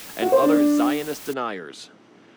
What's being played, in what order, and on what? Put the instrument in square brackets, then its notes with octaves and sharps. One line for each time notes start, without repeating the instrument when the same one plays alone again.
[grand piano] F#4
C5
D4
D4